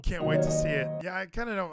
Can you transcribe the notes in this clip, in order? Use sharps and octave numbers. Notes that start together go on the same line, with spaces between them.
D#2 D#3 F#3 D#5
C#5
D#5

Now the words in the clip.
Can't wait to see it. Yeah, I kind of don't.